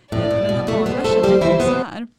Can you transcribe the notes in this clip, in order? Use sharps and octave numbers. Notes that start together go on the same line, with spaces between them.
A2 D5
A2
B2
A2 A3
B2 B3 C5
A3 A4
G3 G4
E3 E4
B2 B3